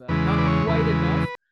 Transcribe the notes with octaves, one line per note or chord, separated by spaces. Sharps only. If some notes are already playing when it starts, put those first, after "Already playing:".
E2 C#3 E3 G#3 B4
D5
B4
C#5
E2 C#3 E3 G#3 B4